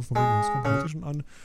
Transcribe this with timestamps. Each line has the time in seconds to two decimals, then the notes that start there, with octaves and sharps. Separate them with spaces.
0.15 G#3
0.65 C#3